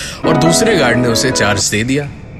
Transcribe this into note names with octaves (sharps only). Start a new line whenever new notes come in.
E2 C#3 G#3 B3 E4 D#5
F#5
E5
E5
D#5
C#5
C#5
B4